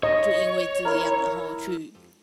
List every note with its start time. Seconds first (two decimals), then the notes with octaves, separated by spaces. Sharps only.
0.03 C#5 D#5
0.85 E4 A#4